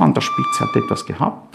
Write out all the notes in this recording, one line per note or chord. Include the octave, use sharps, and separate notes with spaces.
D6